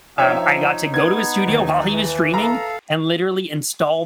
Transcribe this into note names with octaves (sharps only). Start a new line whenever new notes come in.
F3 D#4 C#5 E5 G5
B3 G#6
D#2
E3
A4 F5 A#5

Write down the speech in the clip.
um, I got to go to his studio while he was streaming and literally install